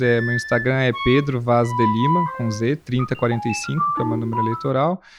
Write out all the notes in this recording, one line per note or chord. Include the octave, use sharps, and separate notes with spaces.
A6
C#6
B5
C5
D#6
F7
G#5
E7
F6
D6
D#4
F#4
B5
E6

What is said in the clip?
É, meu Instagram é Pedro Vaz de Lima, com Z, 3045, que é o meu número eleitoral.